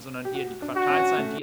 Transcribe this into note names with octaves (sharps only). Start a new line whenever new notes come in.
G4
F#4
D4
F#4
C#4
A3